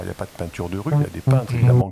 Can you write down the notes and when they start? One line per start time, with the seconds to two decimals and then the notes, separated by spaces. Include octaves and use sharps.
0.91 D3
1.27 C3
1.62 B2